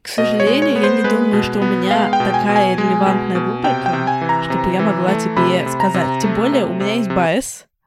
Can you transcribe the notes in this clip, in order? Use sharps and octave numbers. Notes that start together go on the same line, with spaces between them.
B2 D#5
C#5
G#3
C#5
B3
C5
G#3 B4
B2
B3
G#3 F5
G5
B2
G#5
B2
G#5
G#3
B2
B2
C3 G5
G5
C3
G#5
E3
A#5
C3
E3
A3
C3 B5
C3
A#5
C3
A3
C3
C3
C3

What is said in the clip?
к сожалению, я не думаю, что у меня такая релевантная выборка, чтобы я могла тебе сказать. Тем более у меня есть байс,